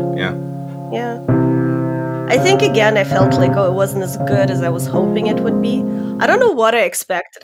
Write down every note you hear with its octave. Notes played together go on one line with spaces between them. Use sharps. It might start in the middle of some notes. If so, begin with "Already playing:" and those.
Already playing: C#3 F3
C3 E3
C#3
C#3
C3
C#3
C3
C#3
C#3
C3
C#3
F3 G#3
A#3
G#3 C4
G#3 C4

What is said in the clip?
Yeah, Yeah. I think again, I felt like, oh, it wasn't as good as I was hoping it would be. I don't know what I expected.